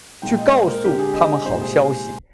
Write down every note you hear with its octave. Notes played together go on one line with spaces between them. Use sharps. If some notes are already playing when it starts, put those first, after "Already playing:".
A#2 G#3 D#4 G5
D#5
C5
A#4
D3 G#3 C4 G4
G#4
D#5
C2 A#2 G#3 D#4 C5
G#4